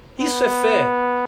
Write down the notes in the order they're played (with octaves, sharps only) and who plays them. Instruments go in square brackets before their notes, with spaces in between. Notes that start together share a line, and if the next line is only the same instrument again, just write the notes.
[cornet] B3